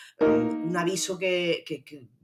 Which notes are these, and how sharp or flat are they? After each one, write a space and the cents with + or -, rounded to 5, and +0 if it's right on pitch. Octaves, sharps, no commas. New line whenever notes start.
A#3 +0 D#4 +10 A#4 +0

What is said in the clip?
Mm, un aviso que, que- que-